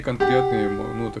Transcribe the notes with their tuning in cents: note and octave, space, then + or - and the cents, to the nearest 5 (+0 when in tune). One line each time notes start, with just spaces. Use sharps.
G4 +0 F#5 +20